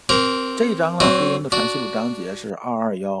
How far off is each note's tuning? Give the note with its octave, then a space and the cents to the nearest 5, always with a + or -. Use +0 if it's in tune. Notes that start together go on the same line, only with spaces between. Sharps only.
C4 +0 G4 -45 A#4 +10
F#3 +40 C4 +15 F#4 +0
D4 -10 F#4 +0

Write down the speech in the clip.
这一章呢，对应的《传习录》章节是二二幺。